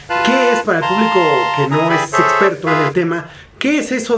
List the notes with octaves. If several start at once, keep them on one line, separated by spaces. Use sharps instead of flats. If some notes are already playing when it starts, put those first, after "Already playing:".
F4 B4 F5 A5 F#6
F5 A5 A#5 C6
E4 G#5 A#5 D#6
G4 G#4 D5 E5 G#5 B5
G#4 A4 C5 C#5 E5
F4 G#4 B4 E5 F5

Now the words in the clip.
¿qué es para el público que no es experto en el tema, qué es eso